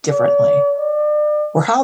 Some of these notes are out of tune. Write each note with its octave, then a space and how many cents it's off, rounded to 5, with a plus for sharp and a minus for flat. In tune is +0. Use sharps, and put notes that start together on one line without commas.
D5 -45
D5 +35